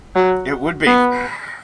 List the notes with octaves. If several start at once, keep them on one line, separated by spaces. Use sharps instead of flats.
F#3
B3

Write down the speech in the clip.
It would be.